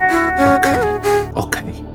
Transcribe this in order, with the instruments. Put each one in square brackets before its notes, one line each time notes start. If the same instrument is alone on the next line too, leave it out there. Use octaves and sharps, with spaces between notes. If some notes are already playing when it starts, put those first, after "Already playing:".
Already playing: [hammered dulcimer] F#4
[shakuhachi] E4
C#4
C#4
B4
G#4
G#4